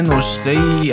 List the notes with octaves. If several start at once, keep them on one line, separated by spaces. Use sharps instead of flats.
G#2 G#4 C5
D#3 G4 B4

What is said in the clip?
نسخه ای